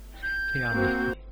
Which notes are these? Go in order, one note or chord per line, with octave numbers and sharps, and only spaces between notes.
G6
A#3 C4 F#4